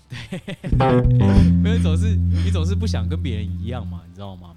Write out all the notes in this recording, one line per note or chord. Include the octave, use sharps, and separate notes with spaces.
B2
C3
B2
B2
G2
F2